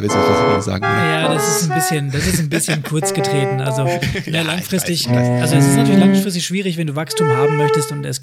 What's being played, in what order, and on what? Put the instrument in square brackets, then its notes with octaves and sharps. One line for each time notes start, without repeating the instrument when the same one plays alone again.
[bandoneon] E2 C#3 E3 A4 C6
G4 F5 G#5
A#2 D3 F3 C4
A3 G#4
F#4
[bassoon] G3
G3
A3
F3
[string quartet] B2
C#3
G3
[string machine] A4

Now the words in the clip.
willst du jetzt was dagegen sagen, oder? Ja, das ist ein bisschen, das ist ein bisschen kurz getreten. Also ja, langfristig, ich weiß, ich weiß. also es ist natürlich langfristig schwierig, wenn du Wachstum haben möchtest und es